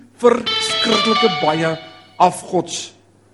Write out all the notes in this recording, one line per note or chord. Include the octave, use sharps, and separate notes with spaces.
A4
E5
D5
F#5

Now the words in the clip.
verskriklike baie afgods